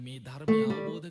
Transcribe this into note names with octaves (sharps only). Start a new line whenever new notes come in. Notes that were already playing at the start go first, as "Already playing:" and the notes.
A3
G3